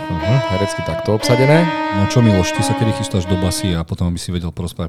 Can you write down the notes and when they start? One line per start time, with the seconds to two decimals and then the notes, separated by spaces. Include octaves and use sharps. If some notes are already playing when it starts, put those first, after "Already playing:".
Already playing: D#4
0.20 E4
1.20 D4
1.54 D#4
2.21 D#4
2.56 C#4
3.24 D#4